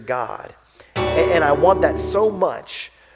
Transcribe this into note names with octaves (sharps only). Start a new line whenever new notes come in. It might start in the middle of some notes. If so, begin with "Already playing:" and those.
D#2 A2 G3 F#4 D5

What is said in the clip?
God. And, and I want that so much